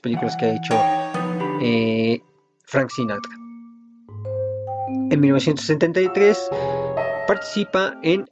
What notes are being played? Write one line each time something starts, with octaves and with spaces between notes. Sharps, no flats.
E3 F#5
D#4 G4 C#5
F3 B3 D#4
D3 G4 B5
D6
A#3
G#2
C5
G5
C4
A#3
F4 F#4 C#5 E6
F1 G#4 G#5
D#5 E5 A5
F6
A3 C4 G4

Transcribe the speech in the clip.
películas que ha hecho eh, Frank Sinatra. En 1973 participa en